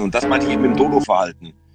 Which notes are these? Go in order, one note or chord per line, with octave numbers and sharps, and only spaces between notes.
G2 C#3
A3
D3